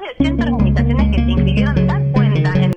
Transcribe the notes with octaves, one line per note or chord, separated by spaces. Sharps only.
C#2 C#4
A#3
C#2 G#3
A#3
C#2 G#3
A#3
C#3 F#3
G#3
C#3 F#3
C#3 G#3
D#3
C#3 F#3